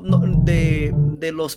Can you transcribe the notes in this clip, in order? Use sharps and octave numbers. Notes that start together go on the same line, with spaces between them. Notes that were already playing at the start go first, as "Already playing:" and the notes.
C3 F3
F#1 D#3
A#2 D3
A#2
D3